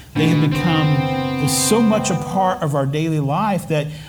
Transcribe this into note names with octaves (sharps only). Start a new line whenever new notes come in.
G#2 B2 A3 D4
F#1 B3 C4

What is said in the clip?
they have become so much a part of our daily life that